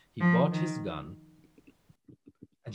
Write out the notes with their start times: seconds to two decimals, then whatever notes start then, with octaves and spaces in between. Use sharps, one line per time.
0.20 F3
0.51 D#3